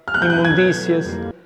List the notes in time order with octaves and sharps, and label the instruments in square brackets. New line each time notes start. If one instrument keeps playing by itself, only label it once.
[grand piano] F6
[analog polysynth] B2 F#3 A3 [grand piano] F#6
[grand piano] G6
F#6
G#6
[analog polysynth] F2 D3 G3 A#3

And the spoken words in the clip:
inmundicias.